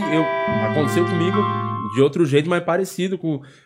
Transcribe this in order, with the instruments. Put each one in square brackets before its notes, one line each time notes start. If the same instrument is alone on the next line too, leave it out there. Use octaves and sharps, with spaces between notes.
[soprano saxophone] E4 [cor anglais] G4
[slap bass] A2 G#3
[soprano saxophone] F4
[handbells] C6 C#6 E6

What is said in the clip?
que eu aconteceu comigo de outro jeito, mas parecido com